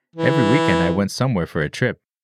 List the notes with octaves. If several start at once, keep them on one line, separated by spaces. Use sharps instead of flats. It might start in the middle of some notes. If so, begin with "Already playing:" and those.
E3